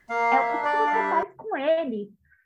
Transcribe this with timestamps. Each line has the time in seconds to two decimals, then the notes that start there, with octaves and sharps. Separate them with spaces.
0.09 A#3 F5
0.37 E5
0.51 D4
0.65 D5
0.87 F5
0.92 G3 E5